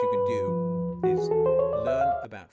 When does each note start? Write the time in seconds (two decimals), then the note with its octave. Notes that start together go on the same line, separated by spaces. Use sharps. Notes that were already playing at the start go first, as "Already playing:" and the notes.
Already playing: B4
0.19 G2
0.48 F3
0.76 D#2
1.03 E3 F#4
1.18 G#4
1.31 D#2 A4
1.46 C5
1.59 D#2 C#5
1.73 D5
1.87 D#2 E5
2.01 F5